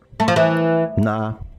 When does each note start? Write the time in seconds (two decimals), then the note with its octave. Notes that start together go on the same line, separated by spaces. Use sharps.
0.20 A3
0.28 F3
0.36 E3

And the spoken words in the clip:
na